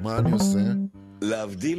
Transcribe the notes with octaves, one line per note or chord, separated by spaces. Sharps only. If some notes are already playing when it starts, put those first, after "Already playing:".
A#2
E3
G#3
G3